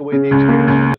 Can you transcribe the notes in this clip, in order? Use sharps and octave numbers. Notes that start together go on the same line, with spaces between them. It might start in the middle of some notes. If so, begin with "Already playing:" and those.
C#3
C#2
A#3
C#2